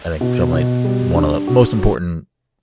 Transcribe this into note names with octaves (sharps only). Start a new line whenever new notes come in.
B2
B2
G3
D4
F#4
F#3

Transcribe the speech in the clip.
I think Shovel Knight one of the most important